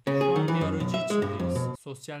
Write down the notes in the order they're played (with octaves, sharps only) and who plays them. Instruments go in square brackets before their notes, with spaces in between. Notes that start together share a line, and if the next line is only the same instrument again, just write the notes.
[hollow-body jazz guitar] C#3
G#4
D#3
E3
F#2
B1
E5
G#3
G2
F2
B2